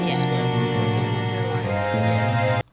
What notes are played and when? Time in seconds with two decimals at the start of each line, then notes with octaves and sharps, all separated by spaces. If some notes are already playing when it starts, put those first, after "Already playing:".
Already playing: F3 A#3 D4 F#4
0.09 C3
0.31 B2
0.52 A#2
0.76 A2
1.63 G2 C4 D#4 G#4 C5 F5
1.93 A2
2.23 B2